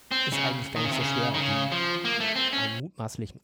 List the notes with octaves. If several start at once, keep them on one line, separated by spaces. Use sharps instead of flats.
C4
C#3
D#3
C#3
C3
C#3
D#3
C#3
F3
A#3
A3
C4
C#4